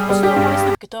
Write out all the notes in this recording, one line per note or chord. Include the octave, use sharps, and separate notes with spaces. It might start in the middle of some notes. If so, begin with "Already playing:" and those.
Already playing: G3 G#4
G3
G4
G2